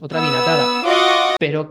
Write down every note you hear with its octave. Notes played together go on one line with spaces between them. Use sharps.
B3 E6
F4 F#4 D#5 F#5 C#6 D6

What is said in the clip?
otra bien atada. Pero